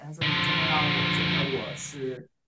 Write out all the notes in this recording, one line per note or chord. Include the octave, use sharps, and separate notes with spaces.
D3 F3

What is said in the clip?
他说：“你真的让我觉得我是